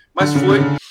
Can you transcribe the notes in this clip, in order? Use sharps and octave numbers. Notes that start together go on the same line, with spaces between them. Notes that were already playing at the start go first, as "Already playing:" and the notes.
D3
C#3
C#3
D3